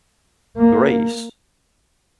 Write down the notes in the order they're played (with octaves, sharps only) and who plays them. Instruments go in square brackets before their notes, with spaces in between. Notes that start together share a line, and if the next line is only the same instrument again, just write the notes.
[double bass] A#3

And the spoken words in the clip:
grace